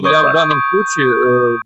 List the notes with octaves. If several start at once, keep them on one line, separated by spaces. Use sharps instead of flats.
C#6 D#6 G6 G#6 D7